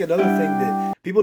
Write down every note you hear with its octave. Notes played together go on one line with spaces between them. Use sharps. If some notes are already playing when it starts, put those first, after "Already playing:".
G3 D4 E4 G4 F#5 G5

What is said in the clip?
another thing that people